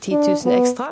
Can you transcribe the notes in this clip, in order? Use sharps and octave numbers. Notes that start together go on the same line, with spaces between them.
D4
B3